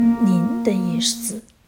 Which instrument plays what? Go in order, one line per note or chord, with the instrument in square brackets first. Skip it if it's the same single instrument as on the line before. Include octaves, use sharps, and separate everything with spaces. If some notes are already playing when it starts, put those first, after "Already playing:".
Already playing: [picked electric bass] A#3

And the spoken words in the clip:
“您”的意思